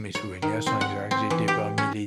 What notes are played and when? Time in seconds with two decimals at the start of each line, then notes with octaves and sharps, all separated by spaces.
0.15 C#5
0.42 D#3
0.66 C4
0.81 F#5
1.11 C4
1.30 E3
1.48 G4
1.78 C#4